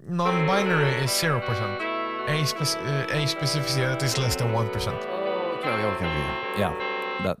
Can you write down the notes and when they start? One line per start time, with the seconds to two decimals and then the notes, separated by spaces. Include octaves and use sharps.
0.25 F#2 F#3 A3 C4
0.64 D4
1.02 B2 G3 E4
1.40 F#4
1.79 B2 A3 E4
2.17 F#4
2.55 F#2 E3 A3 E4
3.32 G2 E3 G3
4.09 F#2 F#3 A3 C4
4.48 B3
4.86 A2 E3 G3
5.24 B3
5.63 A2 F#3 A3 C4
6.02 C4
6.40 G2 F#3 A3
6.78 C4